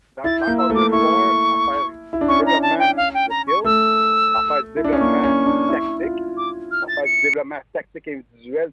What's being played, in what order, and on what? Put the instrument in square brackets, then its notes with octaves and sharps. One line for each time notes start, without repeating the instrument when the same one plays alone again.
[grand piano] E4 [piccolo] A6
[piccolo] G6
[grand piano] A#3
[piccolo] E6
[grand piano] A3
[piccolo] D6
[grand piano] E4 [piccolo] C#6
[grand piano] E4
D4
[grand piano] C#4 [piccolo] C#6
[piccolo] A#5
A5
G5
F5
G5
A#5
C#6
[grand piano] A3 [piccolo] E6
[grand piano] E4
D4
C#4
[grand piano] A#3 [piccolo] C#6
[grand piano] C#4
D4
E4
F4
[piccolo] D6
F6
A6
C#7